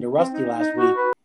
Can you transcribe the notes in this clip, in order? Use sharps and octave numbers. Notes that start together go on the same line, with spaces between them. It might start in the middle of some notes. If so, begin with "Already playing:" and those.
C4
D#4
D#4
F#4
B4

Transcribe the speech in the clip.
to Rusty last week,